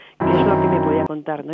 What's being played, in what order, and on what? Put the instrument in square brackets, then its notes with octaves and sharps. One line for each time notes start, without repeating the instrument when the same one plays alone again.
[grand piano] F#2 D#3 F#3 C4 E4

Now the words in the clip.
qué es lo que me podía contar, ¿no?